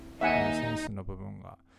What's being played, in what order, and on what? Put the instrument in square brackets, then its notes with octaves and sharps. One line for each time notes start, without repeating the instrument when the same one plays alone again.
[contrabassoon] D#2 [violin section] D#4 [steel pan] E5 F#5 G#5